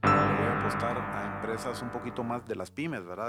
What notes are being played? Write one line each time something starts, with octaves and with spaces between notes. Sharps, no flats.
G#1 G2 D3 E6